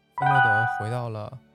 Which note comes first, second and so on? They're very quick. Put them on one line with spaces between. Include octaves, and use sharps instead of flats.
B5 F#5 G5 D#6 F#6